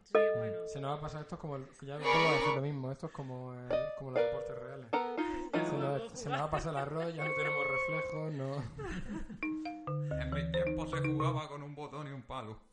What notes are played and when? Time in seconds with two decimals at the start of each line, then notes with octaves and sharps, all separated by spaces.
0.15 A4 D#5
2.03 G#4 A#4 D5 B5 C#6
3.71 D5 D#5
4.16 A#4 B4 D5 F5
4.93 B3 A4 A#4 A#5
5.17 D#4 F4
5.53 E3 F#3 D#4 F4
7.20 C5 C#6
9.43 D#4
9.65 F5
9.87 D3
10.11 D2
10.32 E3
10.54 C5
10.67 D#4
10.93 C#3
11.05 D#4
11.20 C3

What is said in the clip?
Sí, bueno. Se nos va a pasar esto es como, el- ya vuelvo a decir lo mismo, esto es como, el- como los deportes reales. ya no Se nos, se nos va a pasar el arroz, ya no tenemos reflejos, no. En mi tiempo se jugaba con un botón y un palo.